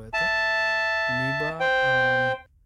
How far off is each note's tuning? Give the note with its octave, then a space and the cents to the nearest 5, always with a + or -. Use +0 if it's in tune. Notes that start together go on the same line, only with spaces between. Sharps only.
E5 +0 A5 +0
C5 -5 G5 +0